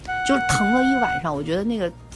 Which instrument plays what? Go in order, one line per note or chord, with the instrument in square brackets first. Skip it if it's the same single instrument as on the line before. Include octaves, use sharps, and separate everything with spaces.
[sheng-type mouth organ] F#5